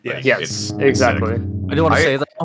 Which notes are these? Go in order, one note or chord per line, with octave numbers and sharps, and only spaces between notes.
C3
G#2
G#2
F#2
F#2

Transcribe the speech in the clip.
Yeah. Like, Yes. it's- it's exactly. I do want to I- say though